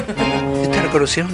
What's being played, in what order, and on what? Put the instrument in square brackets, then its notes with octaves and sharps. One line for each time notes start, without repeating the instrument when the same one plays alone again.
[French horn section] C#3 [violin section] C4 D#4 A#4 F5 G#5
[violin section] A#3 F4 G#4 D#5